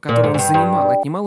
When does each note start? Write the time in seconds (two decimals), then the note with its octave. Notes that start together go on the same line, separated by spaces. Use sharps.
0.09 A#2
0.24 G#2
0.34 G#2
0.39 G2
0.54 G2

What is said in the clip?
которую он занимал, отнимал